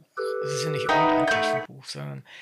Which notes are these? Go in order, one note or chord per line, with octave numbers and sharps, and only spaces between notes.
G4 A4 B4
D#4 B4 E5 F#5 G5
A3 G6